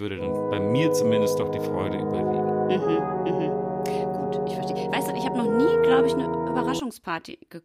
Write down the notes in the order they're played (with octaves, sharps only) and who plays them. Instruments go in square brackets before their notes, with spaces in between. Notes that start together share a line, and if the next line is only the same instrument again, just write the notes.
[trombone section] G#2 D#3 G#3 B3 B4
A#4
F#4
D#2 C#3 F#3 G#4
F#4
G#4
A#4
E2 C#3 E3 A#4
A#4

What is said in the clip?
würde dann bei mir zumindest doch die Freude überwiegen. Mhm, mhm. Gut, ich verstehe. Weißt du, ich habe noch nie, glaube ich, eine Überraschungsparty